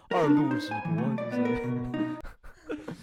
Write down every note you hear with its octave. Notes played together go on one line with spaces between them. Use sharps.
A#4
D4
D#4
C5
G#5
E3
A3
D5
B3
A#4
B2
D#4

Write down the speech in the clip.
二路直播就是。